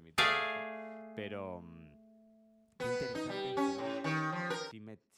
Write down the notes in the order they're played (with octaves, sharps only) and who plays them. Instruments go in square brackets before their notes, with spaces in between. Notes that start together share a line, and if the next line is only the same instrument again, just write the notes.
[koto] A3 G#4 D5 F5
[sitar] B3
D#4
G3
C#4
A2
D#3
F3
A#4